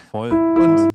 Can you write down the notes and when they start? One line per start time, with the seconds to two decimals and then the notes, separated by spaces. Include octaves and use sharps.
0.31 E4
0.56 E4